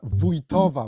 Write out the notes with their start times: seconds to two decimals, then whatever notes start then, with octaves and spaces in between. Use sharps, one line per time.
0.12 G2
0.51 F3 G#3 D4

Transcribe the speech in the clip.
wójtowa